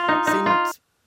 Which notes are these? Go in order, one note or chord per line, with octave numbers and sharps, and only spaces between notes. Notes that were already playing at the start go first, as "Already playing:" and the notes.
Already playing: F4
D#4
D#4
F4